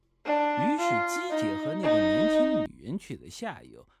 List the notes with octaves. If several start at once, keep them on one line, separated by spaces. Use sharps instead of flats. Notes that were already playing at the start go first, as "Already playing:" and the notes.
D4
F4
D#4
D#4